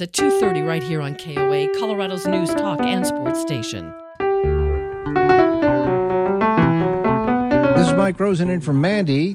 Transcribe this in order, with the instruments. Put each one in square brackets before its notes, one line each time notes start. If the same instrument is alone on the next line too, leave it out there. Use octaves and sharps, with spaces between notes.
[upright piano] G4
F#4
G4
D4
E4
E4
D4
B3
D4
E4
G4
F#4
F#4
E4
D4
F#3
F#3
G3
A3
E3
F#3
A3
B3
D4
C#4
B3
C#4